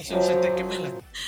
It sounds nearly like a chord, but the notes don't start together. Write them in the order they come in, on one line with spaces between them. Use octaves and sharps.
F#2 F3 F#3